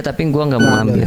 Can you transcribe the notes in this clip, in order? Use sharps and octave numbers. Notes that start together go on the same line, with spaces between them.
D#1 F#6